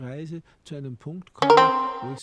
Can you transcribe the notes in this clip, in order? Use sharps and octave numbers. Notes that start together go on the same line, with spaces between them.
C#4
A#4
C4